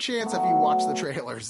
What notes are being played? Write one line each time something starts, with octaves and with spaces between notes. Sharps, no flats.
A3
B3
F#3
A3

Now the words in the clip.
chance if you watch the trailers